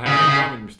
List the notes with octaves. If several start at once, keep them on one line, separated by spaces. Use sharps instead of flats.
C#3
D#3
C#3